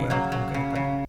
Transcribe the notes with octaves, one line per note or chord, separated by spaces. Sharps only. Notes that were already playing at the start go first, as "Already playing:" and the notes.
Already playing: C#3
F#3 A#3
F#3
C#3
C#3